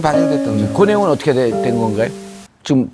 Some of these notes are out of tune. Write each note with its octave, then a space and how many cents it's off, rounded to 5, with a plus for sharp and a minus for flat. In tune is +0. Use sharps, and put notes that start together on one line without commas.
C#4 -10 D5 +45
G3 +0 A4 +20 F5 -25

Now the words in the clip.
반영됐다고 저는 그 내용은 어떻게 되- 된 건가요? 지금